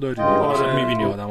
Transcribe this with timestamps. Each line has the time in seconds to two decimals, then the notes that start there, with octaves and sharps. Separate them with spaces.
0.18 G2 C#3 F4 D#5 G5
0.48 F4 E5
0.98 G2 C3 E4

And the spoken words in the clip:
داری دیگه. آره. می‌بینی آدم